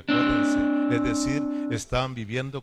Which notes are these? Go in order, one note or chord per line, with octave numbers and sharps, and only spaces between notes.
C4 D4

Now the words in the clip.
acuérdense. Es decir, estaban viviendo